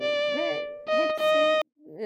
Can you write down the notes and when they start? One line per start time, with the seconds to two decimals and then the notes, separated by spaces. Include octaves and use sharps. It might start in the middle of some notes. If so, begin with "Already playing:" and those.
Already playing: D5
0.88 D#5
1.20 D#5